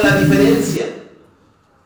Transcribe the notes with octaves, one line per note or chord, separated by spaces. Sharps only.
D4
D3
G3
D#3
C#4